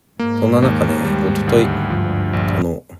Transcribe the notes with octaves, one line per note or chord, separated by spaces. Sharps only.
G#2 A#3
D#2
G3
D2
G2 F3
A#1